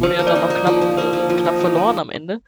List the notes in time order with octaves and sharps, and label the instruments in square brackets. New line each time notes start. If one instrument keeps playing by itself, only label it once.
[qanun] F3 [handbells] C5
[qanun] A#3
[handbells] D5
[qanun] D#4
A#3
F3
F3
[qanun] A#3 [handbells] C5
[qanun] F3
F3
D#4
F3
F3